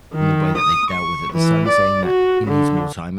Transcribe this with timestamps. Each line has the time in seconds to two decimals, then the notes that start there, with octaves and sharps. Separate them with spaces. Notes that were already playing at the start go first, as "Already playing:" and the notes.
0.14 D#3
0.56 D#6
0.91 C#6
1.32 E3
1.68 D5
2.05 F#4
2.46 D3